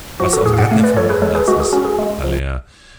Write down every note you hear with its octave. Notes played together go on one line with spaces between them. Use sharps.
F3 F#4
F#4 A4
A2 G#4
F5
D5 F#5
A3 F5 G#5
B4 D5
F3 A4 C#5
G#4 B4
G#3 A4 C#5
G#4 B4
G#3 F#4
G#4
C#4 F#4
G#4
G#3
F3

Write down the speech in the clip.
Was du auf gar keinen Fall machen darfst, ist Aller